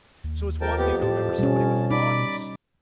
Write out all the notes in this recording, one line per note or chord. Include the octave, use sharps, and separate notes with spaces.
D#2
F2 A#4 G5 A5
B3 G4
A2 G4 A5
B2 G3 C#4
D#4 D5 B5 D6